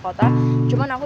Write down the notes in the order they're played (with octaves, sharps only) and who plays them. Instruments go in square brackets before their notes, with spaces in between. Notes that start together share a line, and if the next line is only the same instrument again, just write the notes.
[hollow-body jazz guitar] B2 D3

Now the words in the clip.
kota. Cuman aku